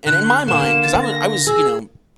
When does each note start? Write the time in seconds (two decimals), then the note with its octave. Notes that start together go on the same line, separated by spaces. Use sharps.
0.06 D3 F#6
0.48 D3 A#3 E7
0.83 A6
1.02 A#6
1.47 G#4 E6